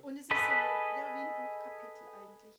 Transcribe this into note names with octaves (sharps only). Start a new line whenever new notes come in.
G#4 A4 B4 D#5 B5